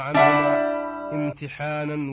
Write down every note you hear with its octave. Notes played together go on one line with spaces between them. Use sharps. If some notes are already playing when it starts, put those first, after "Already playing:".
G3 D4 E4 E5 F#5